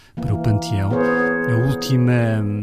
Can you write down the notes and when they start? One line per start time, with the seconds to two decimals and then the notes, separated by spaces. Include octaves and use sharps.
0.17 E3 A#3
0.90 B3 G#4 C5 C#5